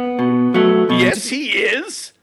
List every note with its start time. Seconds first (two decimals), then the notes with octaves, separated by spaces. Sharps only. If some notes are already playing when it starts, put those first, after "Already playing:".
Already playing: B3
0.19 B2
0.54 F#3 A3
0.89 B2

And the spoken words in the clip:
Hi- yes, he is.